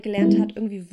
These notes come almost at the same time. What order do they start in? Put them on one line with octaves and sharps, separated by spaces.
G3 E4 B3 G#3